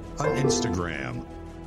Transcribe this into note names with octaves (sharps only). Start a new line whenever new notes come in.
B3 F4 A4 C5
G4